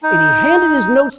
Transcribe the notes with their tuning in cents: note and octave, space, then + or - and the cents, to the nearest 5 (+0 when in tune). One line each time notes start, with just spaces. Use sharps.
D#4 +10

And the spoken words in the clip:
and he handed his notes